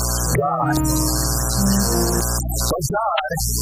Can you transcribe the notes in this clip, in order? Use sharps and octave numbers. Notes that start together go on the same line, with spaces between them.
E3
C#3 D#4
C#3
C3 G3
F3 A#3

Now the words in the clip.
God. But God,